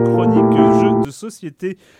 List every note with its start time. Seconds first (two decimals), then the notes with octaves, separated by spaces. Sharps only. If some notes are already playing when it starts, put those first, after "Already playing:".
Already playing: A#2 G4 A#4
0.14 F4 A4
0.26 A3
0.36 E4 G4
0.58 A3 E4 G4